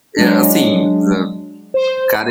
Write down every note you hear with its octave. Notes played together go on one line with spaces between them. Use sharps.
F#3 G#3 D4
C5